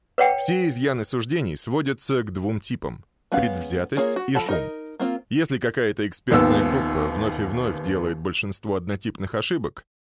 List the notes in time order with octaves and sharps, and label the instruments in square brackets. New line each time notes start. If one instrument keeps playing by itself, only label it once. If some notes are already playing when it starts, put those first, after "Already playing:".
[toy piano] B4 C#5 F#5 G5
[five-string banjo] G#3 B3 C#4 B4 F5
A#3 F4 G#4 A#4 C#5
F#4
F3 A4 A5 B5
D#4 A#4 D#5
A#3 C4 F4
[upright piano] D#1 D#2 B3 E6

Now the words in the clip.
Все изъяны суждений сводятся к двум типам– предвзятость и шум. Если какая-то экспертная группа вновь и вновь делает большинство однотипных ошибок,